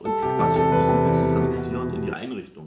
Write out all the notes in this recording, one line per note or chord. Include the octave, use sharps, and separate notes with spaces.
G3 A4
C3 G4
E2 A4
C3 A4
E2 B4
C3
E2
E2
B2
B2
B2
G3